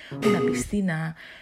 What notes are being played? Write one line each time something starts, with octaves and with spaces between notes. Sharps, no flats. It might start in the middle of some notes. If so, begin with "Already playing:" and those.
C#3
B2
A#2 G#4
B2